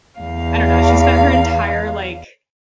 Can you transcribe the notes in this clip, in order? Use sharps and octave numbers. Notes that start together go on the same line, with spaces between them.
E2 F5